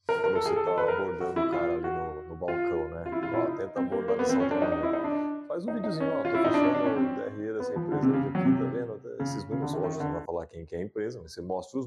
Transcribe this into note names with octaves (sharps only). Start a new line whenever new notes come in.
A#4
A#4
A4
G#4
A4
A4
B4
A#4
F#4
E4
F4
F#4
F4
F4
E4
F4
E4
D#4
C4
A#3
A#3
B3
C4
C#4
D4
D#4
D#4
E4
D#4
D4
D#4
D#4
C#4
F4
E4
D#4
D4
C#4
D4
C#4
C4
B3
F3
D3
C3
C#3
F#3
C3
C#3
C#3
D3
D#3
D#3
D3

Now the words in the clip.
quando você tá abordando o cara ali no, no balcão, né? Ó, Uhum. tenta abordar dessa outra maneira. Faz um videozinho, ó, tô fechando o DRE dessa empresa hoje aqui, tá vendo esses números? Lógico que você não vai falar quem que é a empresa, mas você mostra os